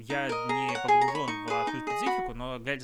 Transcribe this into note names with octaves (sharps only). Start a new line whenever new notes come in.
D#4
A#4 D#5
G#4 A#5
C#5
F#5
G#4 G#5
A#5
C#5
B5
D#4 C#6
G#4 B4
D#4
G#4 D#5
F#4 B5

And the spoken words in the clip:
я не погружен во всю специфику, но глядя